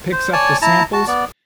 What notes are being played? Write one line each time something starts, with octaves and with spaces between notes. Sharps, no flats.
C5
C#5 D5 G#5 A5
E4 A5 A#5
F#4 A5
B3 D5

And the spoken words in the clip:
picks up the samples,